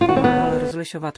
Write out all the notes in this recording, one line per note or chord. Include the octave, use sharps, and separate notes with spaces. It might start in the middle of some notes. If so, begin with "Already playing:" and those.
F4
F#4
C4
B3